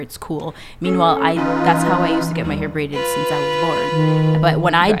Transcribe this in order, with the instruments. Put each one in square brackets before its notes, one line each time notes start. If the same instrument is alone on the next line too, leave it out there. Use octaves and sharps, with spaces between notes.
[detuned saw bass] C#4 [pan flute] A4
[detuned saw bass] E3 [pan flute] C#4 [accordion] D#4 F4 B4
[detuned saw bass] D#2 [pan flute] G3
[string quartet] F4 B4
[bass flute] D#3